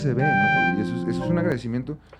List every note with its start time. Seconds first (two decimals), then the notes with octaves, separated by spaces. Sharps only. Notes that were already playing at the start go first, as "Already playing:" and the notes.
Already playing: C3 D#3 G3
0.22 G5
0.55 F3 C4 F4
1.20 A#2 G3 D#4 C5